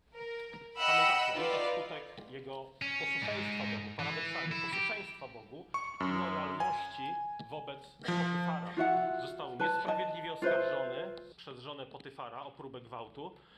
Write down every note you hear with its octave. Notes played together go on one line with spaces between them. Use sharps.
A#4
D#5 F#5 G5 B5 E6
D#4 F4 B4 D5 F5
C#4
G#2
E3
E4
G4
C#6
F#2
G#5
F3
F4 F#4 E5 F#5
B4 A5
D#5 A5
F4 B4 C5 E5